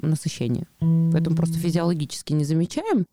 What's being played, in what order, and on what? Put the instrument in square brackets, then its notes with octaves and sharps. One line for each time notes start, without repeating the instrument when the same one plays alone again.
[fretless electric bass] E3